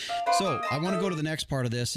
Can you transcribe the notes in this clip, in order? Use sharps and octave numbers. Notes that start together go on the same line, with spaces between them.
D4 F5
D4 F4 B4 C5
A#3 F4 D#5
D#5 A5 C6
D#4 A4 E5
A4 D5 D6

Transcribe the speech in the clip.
So I want to go to the next part of this.